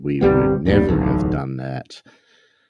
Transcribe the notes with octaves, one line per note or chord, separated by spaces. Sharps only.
G1 C2 G3 B3
D#1 A1 D#2 G3
D1 B1 E2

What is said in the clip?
We would never have done that.